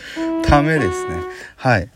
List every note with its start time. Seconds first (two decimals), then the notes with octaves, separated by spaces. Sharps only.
0.17 E4
0.77 F#4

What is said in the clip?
ためですね。はい。